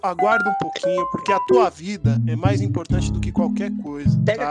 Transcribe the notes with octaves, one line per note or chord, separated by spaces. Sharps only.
F#5
F6
G5
C#5
C6
B5
F#4
A#2 A3 A#3
G#2 B2 C#4 D4
G#1 C#2 G#2 C#3
G#3 B3
A#2 C#3 E3 G#3